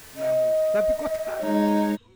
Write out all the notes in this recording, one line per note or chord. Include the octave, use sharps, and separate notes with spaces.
D#5
G#3 D#4 C#5